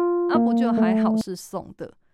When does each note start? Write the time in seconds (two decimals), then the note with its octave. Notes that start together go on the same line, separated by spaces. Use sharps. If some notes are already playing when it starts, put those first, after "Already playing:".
Already playing: F4
0.35 A#3
0.77 A3